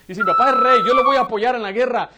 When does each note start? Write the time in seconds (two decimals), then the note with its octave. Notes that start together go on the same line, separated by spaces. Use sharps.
0.20 F6
0.25 E6
0.91 D6
1.04 C#6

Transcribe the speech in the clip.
Y si mi papá es rey, yo lo voy a apoyar en la guerra.